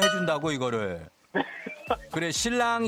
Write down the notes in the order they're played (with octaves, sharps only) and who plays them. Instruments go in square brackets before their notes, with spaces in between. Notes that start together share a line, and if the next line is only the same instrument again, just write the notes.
[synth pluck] D#5 F#6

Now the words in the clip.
해준다고 이거를. 그래 신랑